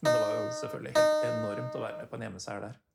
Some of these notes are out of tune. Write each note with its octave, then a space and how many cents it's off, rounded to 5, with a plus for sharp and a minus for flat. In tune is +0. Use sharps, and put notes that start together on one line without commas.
D#4 -25
D#4 -25